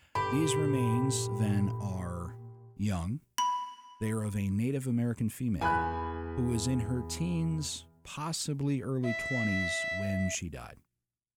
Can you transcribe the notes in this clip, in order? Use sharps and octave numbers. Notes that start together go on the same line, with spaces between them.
G1 A#2 G4 B5
B5
E2 G#5 B5 F#6
E5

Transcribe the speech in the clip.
These remains then are young, they are of a Native American female who was in her teens, possibly early 20s, when she died.